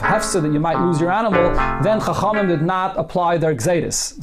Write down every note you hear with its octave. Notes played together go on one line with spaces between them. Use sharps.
G#3 A3 C#4
C3
A1 D3 D4 B4 C#5
C3 A3 F4 G#5
C#4 G4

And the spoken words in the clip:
hefsid that you might lose your animal, then Chachamim did not apply their gzedis.